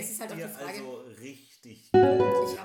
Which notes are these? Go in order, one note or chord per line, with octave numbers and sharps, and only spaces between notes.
F#4
C#4
D5
B4